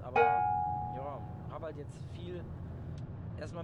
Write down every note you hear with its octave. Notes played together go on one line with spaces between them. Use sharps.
A#4 F#5 G#5